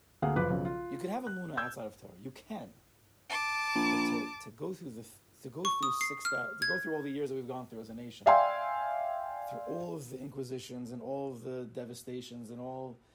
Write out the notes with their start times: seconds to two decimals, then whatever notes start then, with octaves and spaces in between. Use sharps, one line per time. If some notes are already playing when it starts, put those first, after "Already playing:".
0.22 D2 A#3 G#4 F5 F#5
0.36 F#1 F3 B4 D6 F#6
0.50 B1 C#3 F3
0.65 F4
1.27 F#6
1.57 E6 G6 G#6
3.29 A5 D6
3.75 A#1
5.65 C#6
5.83 D#6
6.01 C7
6.25 F6
6.62 G#6
8.26 D5 E5 F5 G5 G#5 C6